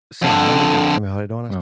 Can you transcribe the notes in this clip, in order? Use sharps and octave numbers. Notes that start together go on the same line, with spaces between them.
F2 D3